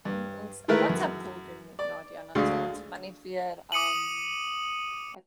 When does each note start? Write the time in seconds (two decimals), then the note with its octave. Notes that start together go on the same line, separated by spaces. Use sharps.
0.05 G2
0.68 D#3 G#3 A3 E4 A#4 B4
0.89 F#2
1.79 D5
2.35 D2 D3 G#3 F5
3.72 D6 D#6 C#7 D#7 F#7